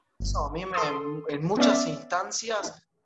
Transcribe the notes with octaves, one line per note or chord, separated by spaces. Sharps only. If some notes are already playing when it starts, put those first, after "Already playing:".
G1
A4 C6 D#6
B3 C#4 D5 E5